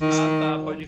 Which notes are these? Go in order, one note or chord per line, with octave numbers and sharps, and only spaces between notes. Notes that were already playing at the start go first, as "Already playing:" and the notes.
Already playing: D#3